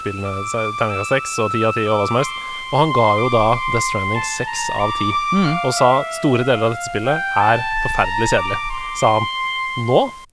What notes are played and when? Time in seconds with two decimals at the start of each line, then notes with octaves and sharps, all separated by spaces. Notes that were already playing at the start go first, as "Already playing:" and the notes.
Already playing: E6
0.25 D6
0.57 D6
0.90 E6
1.55 E6
1.86 D6
2.19 C6
3.18 D6
3.49 C6
4.15 A5
4.46 A#5
4.79 D6
5.11 D6
5.45 F5
5.77 E5
6.42 F5
7.07 G5
7.40 A5
8.04 A#5
8.37 D6
8.70 C6